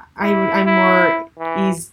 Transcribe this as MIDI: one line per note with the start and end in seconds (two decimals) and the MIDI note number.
0.22 0.61 64
0.66 1.22 64
1.39 1.70 52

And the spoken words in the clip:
I would. I'm more ease.